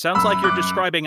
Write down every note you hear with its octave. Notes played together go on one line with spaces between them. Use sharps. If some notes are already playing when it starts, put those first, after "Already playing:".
F#2 B5 E6
F#2 D6 F#6